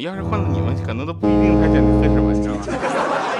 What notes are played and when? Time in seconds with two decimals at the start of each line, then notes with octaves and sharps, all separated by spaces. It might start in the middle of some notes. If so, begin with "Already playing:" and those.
0.15 E2 G2
1.23 B1 G#2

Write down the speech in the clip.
要是换了你们，可能都不一定他想喝什么，你知道吗？